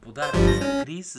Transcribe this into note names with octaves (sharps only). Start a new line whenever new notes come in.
C5
G1 F3 G3
A#6
C#4